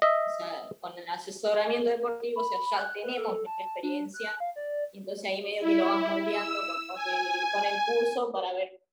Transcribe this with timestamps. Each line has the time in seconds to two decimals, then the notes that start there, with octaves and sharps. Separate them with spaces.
0.02 D#5 E5
2.36 B5
2.66 B5
2.79 F#6
3.03 B4
3.17 A4
3.46 A5
3.66 A5
3.83 D4
4.14 F#6
4.40 F5
4.56 D5
5.60 E4
6.28 E6
6.94 G#5